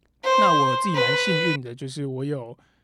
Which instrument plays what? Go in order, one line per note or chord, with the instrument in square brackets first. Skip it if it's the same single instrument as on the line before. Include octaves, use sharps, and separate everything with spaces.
[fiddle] C5
B4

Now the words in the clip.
那我自己蛮幸运的，就是我有